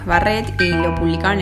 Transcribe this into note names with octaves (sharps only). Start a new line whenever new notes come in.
G#5 G6 E7
G6 A#6 D7 D#7 F7 F#7
B5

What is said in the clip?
Barret y lo publicaron